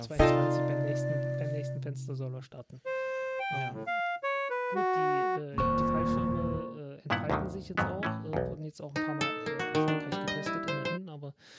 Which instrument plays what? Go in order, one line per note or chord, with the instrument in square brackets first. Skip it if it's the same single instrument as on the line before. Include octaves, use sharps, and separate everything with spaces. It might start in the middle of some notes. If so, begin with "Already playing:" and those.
[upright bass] C3 [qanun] D#4 F4 A5 [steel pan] A4 D#5 G5 [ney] D5
[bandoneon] C5
G5
A2
F5
C#5
B4
F#4
[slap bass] D#1 F2 [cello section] A#2 [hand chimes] C5 C#6
[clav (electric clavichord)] G2 A#2 D#3 B3 E4 F#5
D2 G2 B2 D3 D#3
F2 G#2 D#3 F#3 B3
A2 E3 C#4
B1 E2
[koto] D#4
A4
A#3
F#4
D#3
D4
G3
D#5
E4
C5
C5